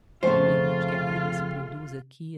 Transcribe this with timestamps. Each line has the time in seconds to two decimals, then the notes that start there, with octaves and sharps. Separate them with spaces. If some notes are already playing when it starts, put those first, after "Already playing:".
0.23 F2 C#3 A3 F4 C5